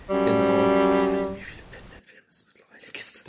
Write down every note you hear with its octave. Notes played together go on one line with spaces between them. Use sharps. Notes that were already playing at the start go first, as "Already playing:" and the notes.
F#2 G3